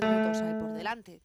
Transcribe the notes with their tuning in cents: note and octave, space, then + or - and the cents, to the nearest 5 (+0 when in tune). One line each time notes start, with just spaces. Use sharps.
A3 -15